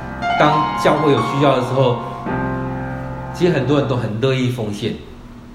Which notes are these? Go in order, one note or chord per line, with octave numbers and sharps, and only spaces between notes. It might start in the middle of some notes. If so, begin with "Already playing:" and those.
Already playing: C2 A#2 F3
F5
F#5
G#5
A#5
C6
C6
C6
C#6
C6
C2 C3 F3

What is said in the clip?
当教会有需要的时候，其实很多人都很乐意奉献。